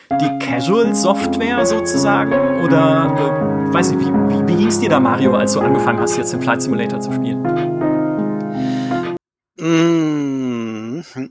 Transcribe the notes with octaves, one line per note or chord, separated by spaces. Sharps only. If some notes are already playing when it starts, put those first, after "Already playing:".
C#3 F5
C#4
G#3
F2
F3 C#5
C#3
C4 C#5
C#3
D#3
G#2
F#3
G#2
F3
C4
G#3 C5
A#2 G#4
F3 G#4
C3
G#3
C3
D#3 F4
C4 D#4
G#3
C3
F3 F4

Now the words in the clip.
die Casual Software sozusagen? Oder äh, weiß nicht, wie, wie, wie ging es dir da, Mario, als du angefangen hast, jetzt den Flight Simulator zu spielen? Mm,